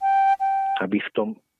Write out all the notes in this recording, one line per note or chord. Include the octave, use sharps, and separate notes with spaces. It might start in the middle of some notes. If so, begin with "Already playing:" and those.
G5
G5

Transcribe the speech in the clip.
aby v tom